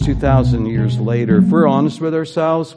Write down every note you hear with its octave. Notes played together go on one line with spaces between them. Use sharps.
G#1
C2 B2
B2 G#3
F#3 G3 A#3